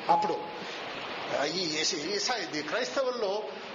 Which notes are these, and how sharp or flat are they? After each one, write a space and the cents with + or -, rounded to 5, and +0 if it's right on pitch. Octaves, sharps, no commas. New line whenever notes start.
G#5 +30 D6 -45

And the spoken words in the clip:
అప్పుడు ఈ ఈసా ఇది క్రైస్తవుల్లో